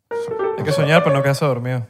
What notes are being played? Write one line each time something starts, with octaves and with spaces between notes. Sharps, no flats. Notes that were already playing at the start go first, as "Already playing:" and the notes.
A#4
A4
G4
A4
C#5
D5
D5
C#5